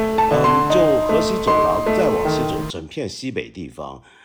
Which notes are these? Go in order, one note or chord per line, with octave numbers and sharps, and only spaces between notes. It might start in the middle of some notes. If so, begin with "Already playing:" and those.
Already playing: A3
A5
D3
C6
D#4
A3
D#4 C6
A3
D#3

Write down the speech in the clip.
嗯，就河西走廊再往西走，整片西北地方。